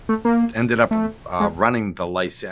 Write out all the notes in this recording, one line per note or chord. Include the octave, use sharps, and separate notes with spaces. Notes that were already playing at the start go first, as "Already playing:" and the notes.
A3
A#3
A3
G#3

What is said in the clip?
ended up uh, running the license.